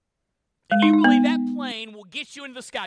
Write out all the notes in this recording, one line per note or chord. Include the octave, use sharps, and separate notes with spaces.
G#3
D#4
D#4
B3